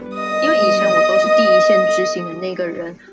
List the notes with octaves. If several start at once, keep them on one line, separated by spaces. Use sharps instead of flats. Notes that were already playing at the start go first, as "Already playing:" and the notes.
D#5 D#6